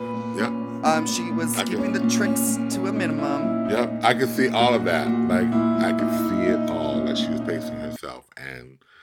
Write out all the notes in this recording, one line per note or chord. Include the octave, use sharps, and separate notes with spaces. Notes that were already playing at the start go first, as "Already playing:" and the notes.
Already playing: A#2 B4
A#2
A#2 C#4
A#2
A#2 B3
A#2
A#2
A#2
A#2 C#4
A#2
A#2 C#4
A#2
A#2 C#4
A#2 D#4
A#2 E4
A#2 E4
A#2 D#4
A#2
A#2
A#2
A#2 F#4
A#2
A#2 F#4
A#2
A#2 E4
A#2
A#2 D#4
E4
A#2 D#4
A#2 D#4
A#2
A#2 C#4
A#2
B2 D#4
B2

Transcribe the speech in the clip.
Yep. Um, she was I can- keeping the tricks to a minimum. Yep. I could see all of that. Like I could see it all. Like she was pacing herself and